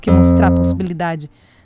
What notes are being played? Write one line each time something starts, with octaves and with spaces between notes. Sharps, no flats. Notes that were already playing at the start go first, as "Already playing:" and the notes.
F2